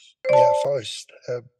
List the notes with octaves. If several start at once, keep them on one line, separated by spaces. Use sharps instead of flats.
C5 D5 A5